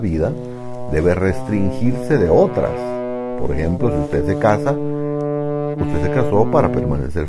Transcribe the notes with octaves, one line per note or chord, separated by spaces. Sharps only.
B2
C3
B2
C3
D3
D3
D3
B2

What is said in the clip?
vida, debe restringirse de otras. Por ejemplo, si usted se casa, Usted se casó para permanecer